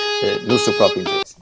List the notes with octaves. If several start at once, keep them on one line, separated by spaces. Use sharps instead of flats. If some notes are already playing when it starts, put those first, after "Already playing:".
Already playing: G#4
G#4
G4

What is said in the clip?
eh, no seu próprio interesse.